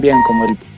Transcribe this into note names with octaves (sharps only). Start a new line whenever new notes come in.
A#5